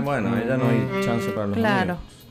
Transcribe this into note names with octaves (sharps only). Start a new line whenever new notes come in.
A#2
C3
G3